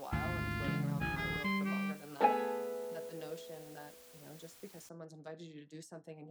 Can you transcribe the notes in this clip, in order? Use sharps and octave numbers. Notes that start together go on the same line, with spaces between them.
G#1 D2 G#2 F4
C#3 E3 G#3
D1 A1 G#5
G#4
G3 C6
G4
A3 B3 G#4 C#5 G#5